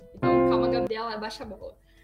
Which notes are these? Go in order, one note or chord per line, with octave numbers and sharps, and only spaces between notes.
C2 C4 F4